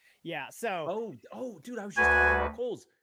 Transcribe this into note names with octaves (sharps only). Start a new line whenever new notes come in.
D2 F#4 B4 G#5